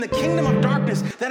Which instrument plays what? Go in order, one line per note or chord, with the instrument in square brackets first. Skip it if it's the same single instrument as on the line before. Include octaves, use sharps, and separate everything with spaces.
[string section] D3 A3 [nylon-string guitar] C5
[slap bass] D#3 G3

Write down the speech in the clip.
the kingdom of darkness that